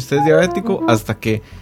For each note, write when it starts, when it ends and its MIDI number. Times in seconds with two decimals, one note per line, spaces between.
0.16 0.28 80
0.29 0.40 73
0.45 0.58 65
0.62 0.73 58
0.78 0.94 64